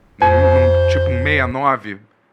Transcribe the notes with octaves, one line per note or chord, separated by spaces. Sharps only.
F2 C5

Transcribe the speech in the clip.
num, num- tipo um 69,